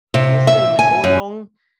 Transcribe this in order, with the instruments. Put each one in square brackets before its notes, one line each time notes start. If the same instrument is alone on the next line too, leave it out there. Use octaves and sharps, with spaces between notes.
[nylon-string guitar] C3
E5
G#5
F#2